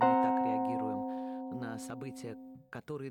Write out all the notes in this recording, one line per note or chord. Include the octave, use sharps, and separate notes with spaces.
C4 C5 F#5 A#5